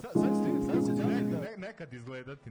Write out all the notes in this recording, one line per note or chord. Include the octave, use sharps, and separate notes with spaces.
D#3 G#3 C#4 F4
D#3 G#3 C#4 F4
D#3 G#3 C#4 F4
D#3 G#3 C#4 F4
G#3